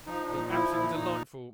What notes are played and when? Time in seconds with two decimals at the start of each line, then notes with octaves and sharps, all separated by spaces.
0.06 F3 D#4
0.24 D4
0.29 A#2 D#4
0.50 F3 E4
0.71 A#2 E4
0.92 A#2 D#4